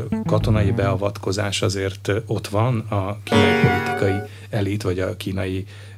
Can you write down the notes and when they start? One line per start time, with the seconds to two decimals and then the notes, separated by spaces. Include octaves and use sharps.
0.12 A3
0.26 E3
0.41 G1
0.55 F2
0.67 A#2
0.82 B2
3.32 C#3 A#3 G4 F#5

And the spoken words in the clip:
katonai beavatkozás azért ott van a kínai politikai elit, vagy a kínai